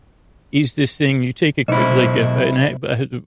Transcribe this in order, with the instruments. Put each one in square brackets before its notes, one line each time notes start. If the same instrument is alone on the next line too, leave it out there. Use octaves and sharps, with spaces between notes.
[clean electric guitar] B1 E4 [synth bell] C5 D#5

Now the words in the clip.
is this thing you take a like a. And I,